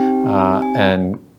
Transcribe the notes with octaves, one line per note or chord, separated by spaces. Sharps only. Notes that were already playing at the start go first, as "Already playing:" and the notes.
Already playing: C4 D#4 G4 G5
G#5